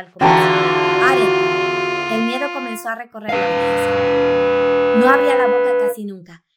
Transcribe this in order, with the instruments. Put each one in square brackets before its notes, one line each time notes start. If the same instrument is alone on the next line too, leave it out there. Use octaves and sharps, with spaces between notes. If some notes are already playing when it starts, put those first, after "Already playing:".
[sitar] E2 D3 E3 [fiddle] F4 [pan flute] F#4 [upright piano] G5 A5 A#5
[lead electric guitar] B4 F5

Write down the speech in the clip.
el comercio. Arete. El miedo comenzó a recorrer la audiencia. No abría la boca casi nunca,